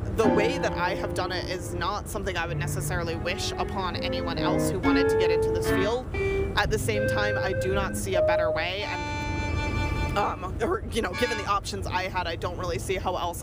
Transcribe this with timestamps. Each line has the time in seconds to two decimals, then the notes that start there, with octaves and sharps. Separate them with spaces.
0.23 E3 F3 D4 G5 A5 G#6
2.44 G#2 D3 A3
2.97 G#3 F#4 G#4
3.94 G3 A3 C4 A4
4.35 D#3 B3 C#4 C5
4.83 C#4 A4
5.64 F3 A3 C#4
6.14 G4
6.64 G#2 C3
6.93 C5
7.73 G#3 D4
8.13 D#5
8.79 D4
11.13 D4 C#5 D5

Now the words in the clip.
the way that I have done it is not something I would necessarily wish upon anyone else who wanted to get into this field. At the same time, I do not see a better way. And um, or you know, given the options I had, I don't really see how else